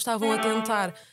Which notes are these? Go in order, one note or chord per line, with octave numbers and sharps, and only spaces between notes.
C#4
G4
A3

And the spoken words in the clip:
estavam a tentar